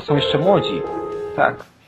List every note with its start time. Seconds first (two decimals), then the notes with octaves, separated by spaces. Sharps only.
0.08 A4
0.16 C5
0.24 A4
0.47 G#4
0.84 G#4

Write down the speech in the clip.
są jeszcze młodzi. tak.